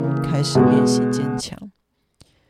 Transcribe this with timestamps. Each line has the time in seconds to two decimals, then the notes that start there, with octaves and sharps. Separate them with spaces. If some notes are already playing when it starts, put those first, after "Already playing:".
Already playing: C#3 E3 A#3
0.55 B2 G#3 B3 F#4